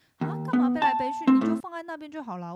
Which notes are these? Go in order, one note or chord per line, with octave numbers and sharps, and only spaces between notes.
D#2
B3
A5
C4
A2